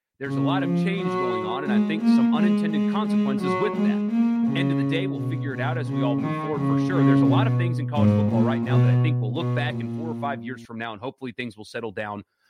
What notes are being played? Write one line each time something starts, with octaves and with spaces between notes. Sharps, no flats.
C#3
F3
F#3
G#3
A#3
G#3
G#3
G#3
F#3
G#3
A#3
C#3
B2
B2
C#3
D#3
C#3
C#3
B2
G#2
A#2
B2
B2
A#2